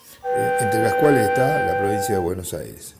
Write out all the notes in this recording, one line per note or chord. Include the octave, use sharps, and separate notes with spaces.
B4 G5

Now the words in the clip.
Eh, entre las cuales está la provincia de Buenos Aires.